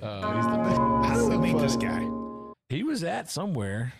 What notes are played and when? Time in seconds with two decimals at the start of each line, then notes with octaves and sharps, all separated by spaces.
0.22 D#2 A#2 G#3 C#4
0.69 C2 D4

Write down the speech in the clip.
Oh, he's the best. How do we So meet this guy? He was at somewhere.